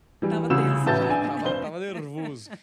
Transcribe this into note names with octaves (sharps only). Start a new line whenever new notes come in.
E3 G3
C2 C#3 E6 E7
A1 B4 E5 A5 G6 A6
D4 G#5
F1 C5 G7